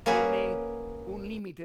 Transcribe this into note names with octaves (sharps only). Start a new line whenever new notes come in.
A#3 C#4 F#4 G#4 B4